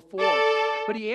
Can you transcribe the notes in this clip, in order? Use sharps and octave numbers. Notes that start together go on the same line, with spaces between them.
A4 D5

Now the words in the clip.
4. But he